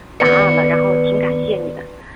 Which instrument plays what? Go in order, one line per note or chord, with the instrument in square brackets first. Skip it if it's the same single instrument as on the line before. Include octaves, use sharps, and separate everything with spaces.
[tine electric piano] D#3 B3 C#7 [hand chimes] B4 D5